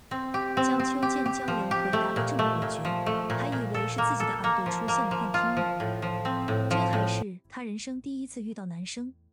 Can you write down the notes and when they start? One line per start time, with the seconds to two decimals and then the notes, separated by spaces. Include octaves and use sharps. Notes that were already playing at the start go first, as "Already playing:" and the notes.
0.11 C4
0.34 G4
0.57 C4
0.80 C4
1.02 G4
1.26 G4
1.48 F3
1.71 G4
1.93 A3
2.16 A#2
2.39 A3
2.62 A#2
2.85 F3
3.06 A3
3.30 A#2
3.52 A#2
3.74 A4
3.98 A#3
4.20 A4
4.44 A#3
4.66 F3
4.88 A#3
5.11 F3
5.34 F4
5.57 F3
5.80 A2
6.02 F3
6.25 C4
6.48 A2
6.71 F3
6.93 A2